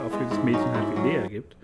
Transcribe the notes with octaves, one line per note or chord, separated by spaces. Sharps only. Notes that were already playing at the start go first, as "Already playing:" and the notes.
Already playing: E4 G#4
G#3 B3
G#2 E4
F#3 C#4 D#4
G#2 E4
F#3 C#4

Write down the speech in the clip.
aufgewecktes Mädchen halt wie Lea gibt.